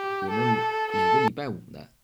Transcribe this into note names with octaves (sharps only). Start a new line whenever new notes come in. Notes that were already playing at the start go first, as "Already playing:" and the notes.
Already playing: G4
A4
A4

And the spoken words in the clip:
我们每个礼拜五呢，